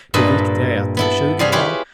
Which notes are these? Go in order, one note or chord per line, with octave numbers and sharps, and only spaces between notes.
G2 A#2 A4 B4 D#5 E5
B3 E4 A4
C3 G3 G#4 F5
E4 F4 G4 G#4 B4 C#5